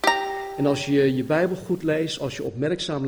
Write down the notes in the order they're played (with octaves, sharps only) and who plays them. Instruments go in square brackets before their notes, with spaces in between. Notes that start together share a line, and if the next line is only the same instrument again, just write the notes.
[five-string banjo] G4 A#5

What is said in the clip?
En als je je Bijbel goed leest, als je opmerkzaam